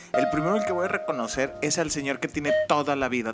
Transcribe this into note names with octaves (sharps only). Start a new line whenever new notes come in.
D#5 F5
D#5